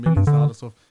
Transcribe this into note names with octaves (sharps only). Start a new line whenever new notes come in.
E3
G2
D3